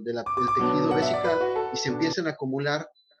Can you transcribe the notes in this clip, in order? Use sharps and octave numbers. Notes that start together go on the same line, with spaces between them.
D6
D6
D6
B2 F#3 B3 D4
F#5
E5
D5
B4
F#4
A4
B2 B3 D4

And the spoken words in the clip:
del tejido vesical y se empiezan a acumular